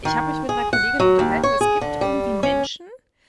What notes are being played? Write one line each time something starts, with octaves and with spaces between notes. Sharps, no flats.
D#3
G#4
F#5
F#3
D#2
C#5
G#4
D3
G3
C#4